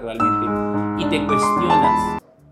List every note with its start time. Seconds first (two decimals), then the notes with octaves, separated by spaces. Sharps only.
0.20 G#2 E6
0.47 G#3
0.74 G#2
1.02 D4
1.29 G#3 D6
1.42 C6
1.56 E2
1.70 A5
1.83 E2 B5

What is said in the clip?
realmente y te cuestionas